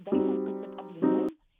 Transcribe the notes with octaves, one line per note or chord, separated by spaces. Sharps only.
G3 C4 D#4 F#4
G3 C4 D#4 F#4